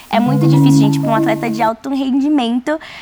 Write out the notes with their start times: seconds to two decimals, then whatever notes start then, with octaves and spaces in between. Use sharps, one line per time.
0.13 G#3
0.26 D3
0.41 E4
0.54 C#4
0.83 A5
1.03 D#5
1.16 E4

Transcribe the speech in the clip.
É muito difícil, gente, para um atleta de alto rendimento